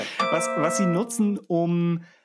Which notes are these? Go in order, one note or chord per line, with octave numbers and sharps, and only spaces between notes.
A#3 C5 E5 D6